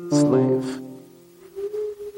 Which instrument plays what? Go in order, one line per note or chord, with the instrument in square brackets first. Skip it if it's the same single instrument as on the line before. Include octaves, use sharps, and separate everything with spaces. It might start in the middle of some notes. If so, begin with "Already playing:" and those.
Already playing: [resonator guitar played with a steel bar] F3
[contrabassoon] D3
C3